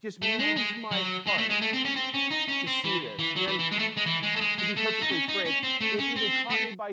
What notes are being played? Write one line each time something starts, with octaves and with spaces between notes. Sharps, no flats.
A3
G#3
G#3
F#3
G#3
A3
G#3
A3
C4
C#4
C4
C#4
D#4
C#4
C4
E3
E3
F#3
E3
E3
G#3
A3
G#3
E3
G#3
A3
G#3
G#3
A3
D#4
C#4
D#4
C#4
C4
A3
C#4
C4
A3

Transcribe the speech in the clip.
just moves my heart to see this. And to be perfectly frank, it even caught me by